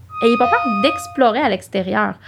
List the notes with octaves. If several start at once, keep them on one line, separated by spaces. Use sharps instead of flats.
D#6
F5